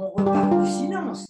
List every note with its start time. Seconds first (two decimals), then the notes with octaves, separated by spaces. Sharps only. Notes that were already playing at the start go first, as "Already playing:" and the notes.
0.18 G3
0.26 G4
0.35 D4
0.43 G3
0.51 F4